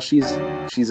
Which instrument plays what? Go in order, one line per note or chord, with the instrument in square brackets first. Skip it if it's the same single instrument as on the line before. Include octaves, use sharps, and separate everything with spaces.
[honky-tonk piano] D#2 D3 F#3 D5